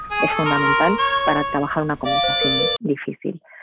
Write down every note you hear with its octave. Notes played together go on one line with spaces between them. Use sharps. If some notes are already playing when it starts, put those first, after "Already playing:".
Already playing: D#6
G#4
C#6
A4
A#4 C6
C6
C#5
D5 F5
C5
A#4
B4